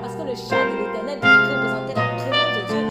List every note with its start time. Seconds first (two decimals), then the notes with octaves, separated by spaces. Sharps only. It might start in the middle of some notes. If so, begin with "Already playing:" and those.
Already playing: B2 G3 A#3
0.50 G3 C4 F4 A#4 C5
1.22 C3 F3 G#3 C4 F5
1.95 A#2 F#3 B3 D#5
2.32 D5
2.69 D3 F3 A3